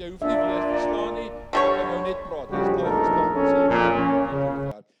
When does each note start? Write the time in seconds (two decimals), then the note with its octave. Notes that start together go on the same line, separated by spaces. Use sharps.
0.22 A#2 D4 D5 E5
1.53 D3 G3 C#5
2.50 A#1 F2 C#3 G3 F#4 G4
2.83 A#1 E2 A3 D#4 A4 A#4
3.34 A#1 C#4 A4
3.69 F2 A#2
3.98 C#4
4.30 C#3